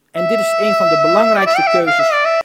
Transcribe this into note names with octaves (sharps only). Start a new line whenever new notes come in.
E5
D5
E5
G5
E5
F5
E5
D5
E5